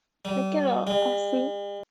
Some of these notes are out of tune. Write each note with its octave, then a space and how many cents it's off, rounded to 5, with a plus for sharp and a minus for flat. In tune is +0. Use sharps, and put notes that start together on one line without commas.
G3 -35
G3 +45